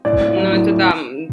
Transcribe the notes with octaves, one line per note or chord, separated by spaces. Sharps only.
A2 D5
A2
F#3
A2
A2